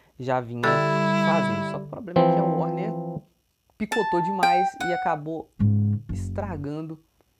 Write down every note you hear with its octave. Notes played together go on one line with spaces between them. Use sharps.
D3 G3 E4 A4 E6
E3 F3 C4
A5
G5
F#5
G#2 C#3
F#1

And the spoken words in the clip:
já vinha fazendo. Só que o problema é que a Warner picotou demais e acabou estragando